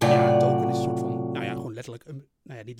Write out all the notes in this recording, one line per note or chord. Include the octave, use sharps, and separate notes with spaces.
A2 C3 F#3 F4 D5 F#5